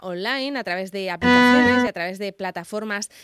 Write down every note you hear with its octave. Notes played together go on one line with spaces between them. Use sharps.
B3 B4